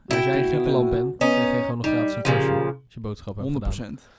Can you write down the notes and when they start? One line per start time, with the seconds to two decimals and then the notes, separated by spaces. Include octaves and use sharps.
0.11 E4 F#4 G5
1.21 B3 C#4 D#4
1.84 G3 D#4
2.25 A#2 C#3 F3 G4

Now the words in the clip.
Ja, als jij in Griekenland bent, krijg je gewoon nog gratis een tasje hoor. Als je boodschappen hebt 100 gedaan.